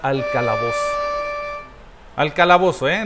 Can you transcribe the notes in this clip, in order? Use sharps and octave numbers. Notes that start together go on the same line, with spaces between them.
D5